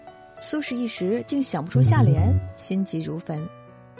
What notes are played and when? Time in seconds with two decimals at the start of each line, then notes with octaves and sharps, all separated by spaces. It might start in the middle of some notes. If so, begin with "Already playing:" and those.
1.75 C3
1.85 A2
1.96 A#2
2.07 C#3
2.17 F#2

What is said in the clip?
苏轼一时竟想不出下联，心急如焚。